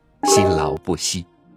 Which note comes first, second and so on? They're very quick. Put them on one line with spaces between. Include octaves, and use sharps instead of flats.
D4 G4 A#4 D#5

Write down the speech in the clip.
辛劳不息，